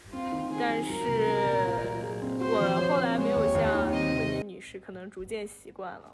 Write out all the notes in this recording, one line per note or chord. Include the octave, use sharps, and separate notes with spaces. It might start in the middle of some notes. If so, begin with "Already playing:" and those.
C4 F4
D#3
D#3 G#4
F#3
F#3 A#4
C2
C#4
A#2
F4
F#3
G#4
C4
F#4 C5
F3
C#5
C4
G#3 C#5
D#2
D#2
D#3
C4 D#5
C3